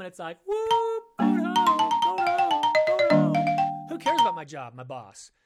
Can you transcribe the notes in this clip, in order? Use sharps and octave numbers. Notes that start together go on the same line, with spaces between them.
A#5
G3 A#3 D4
A#5
C6
A5
A#5
A#5
G5
F5
G5
A5
A#5
D#5
D#5
D5
D#3 G3 A#3 D4 D#5
F5
F5
G5
A#5
A#5